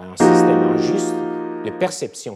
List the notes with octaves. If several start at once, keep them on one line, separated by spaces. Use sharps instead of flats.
F3 A#3 D#4 F#4 G4